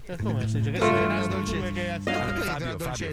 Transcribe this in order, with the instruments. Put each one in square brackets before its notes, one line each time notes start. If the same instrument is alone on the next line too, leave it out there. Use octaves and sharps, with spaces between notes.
[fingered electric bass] A2
[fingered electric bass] G2 [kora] A3 F4
[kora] D#5 F5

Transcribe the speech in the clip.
Cioè, come assaggia? Che Tu hai sono detto una dolcezza. 2 che assaggia Allora, le- Fabio, Fabio.